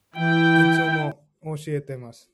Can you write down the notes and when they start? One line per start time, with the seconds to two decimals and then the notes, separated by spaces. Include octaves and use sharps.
0.16 E3 E4 G5